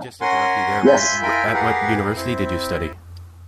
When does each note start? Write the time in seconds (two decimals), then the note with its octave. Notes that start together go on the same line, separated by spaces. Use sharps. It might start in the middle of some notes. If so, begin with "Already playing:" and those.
0.21 C#4 A#4 F#5 G#5 C6
0.86 F4 E5 G#5 B5 G6
1.22 E4 F4 A#4 G5 G#5 B5
1.54 G4 G#4 A#4 B4 F5 F#5
2.16 C4 E4